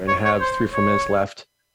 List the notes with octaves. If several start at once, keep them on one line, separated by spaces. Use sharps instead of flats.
C#5
C#5
C5
C#5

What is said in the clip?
and have three or four minutes left.